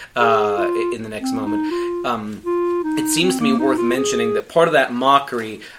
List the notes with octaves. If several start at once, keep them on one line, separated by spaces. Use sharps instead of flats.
G#4
F4
C4
C4
D#4
F4
F4
D#4
C4
A#3
D#4
F4
G#4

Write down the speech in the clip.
uh, in the next moment, um, it seems to me worth mentioning that part of that mockery